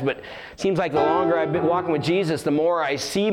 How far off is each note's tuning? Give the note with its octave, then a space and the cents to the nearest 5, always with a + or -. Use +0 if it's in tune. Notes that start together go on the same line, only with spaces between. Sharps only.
E4 +5 G4 +10 E5 +15
E3 -5 F#4 -35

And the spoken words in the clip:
But it seems like the longer I've been walking with Jesus, the more I see